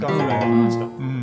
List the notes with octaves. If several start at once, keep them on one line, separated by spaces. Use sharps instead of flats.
G3
G#2
G#2
A#2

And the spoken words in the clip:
時間ぐらい話した。ん。だけど、うん。